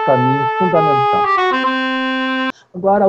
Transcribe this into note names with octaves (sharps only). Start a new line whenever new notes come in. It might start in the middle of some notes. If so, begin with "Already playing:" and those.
Already playing: A4
G#4
G4
F#4
C4
C4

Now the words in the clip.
caminho fundamental. Agora,